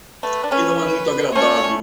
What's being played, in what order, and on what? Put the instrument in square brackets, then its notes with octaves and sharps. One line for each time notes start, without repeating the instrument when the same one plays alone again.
[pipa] A3 [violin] B4
[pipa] D4
[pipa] A3 C#4 [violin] B4
[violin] B4
[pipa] A3 C#4 [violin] C#5
[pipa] A3 C#4